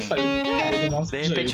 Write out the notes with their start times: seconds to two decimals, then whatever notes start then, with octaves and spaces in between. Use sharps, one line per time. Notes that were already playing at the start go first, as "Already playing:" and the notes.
0.18 C#4
0.44 C#4
0.59 D#4
0.72 D#4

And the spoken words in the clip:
faz É, De repente jeito.